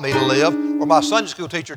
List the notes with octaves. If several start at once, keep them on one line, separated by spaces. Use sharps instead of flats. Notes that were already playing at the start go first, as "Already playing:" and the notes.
D4 D#4 G#4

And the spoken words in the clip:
me to live, or my Sunday school teacher